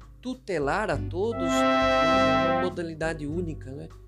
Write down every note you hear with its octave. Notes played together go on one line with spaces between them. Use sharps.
C4 E5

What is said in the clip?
tutelar a todos numa modalidade única, né?